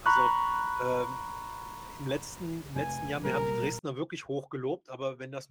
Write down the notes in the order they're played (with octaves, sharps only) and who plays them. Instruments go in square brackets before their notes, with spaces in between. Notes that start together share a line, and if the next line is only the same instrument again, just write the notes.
[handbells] A#5 B5 C#6 F#6
[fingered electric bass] F1 [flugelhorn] G#5
[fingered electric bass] B1 A#2 G3 [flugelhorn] A#4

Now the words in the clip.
Also ähm, im, letzten, Im letzten Jahr, wir haben die Dresdner wirklich hoch gelobt, aber wenn das